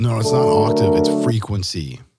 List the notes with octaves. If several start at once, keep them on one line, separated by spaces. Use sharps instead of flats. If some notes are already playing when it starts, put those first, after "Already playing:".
D3 F#3 A3 D4 A4
A#4